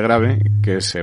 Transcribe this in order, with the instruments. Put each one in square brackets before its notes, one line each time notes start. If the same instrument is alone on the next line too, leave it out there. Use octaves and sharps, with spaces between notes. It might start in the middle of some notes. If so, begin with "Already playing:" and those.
[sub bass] G#2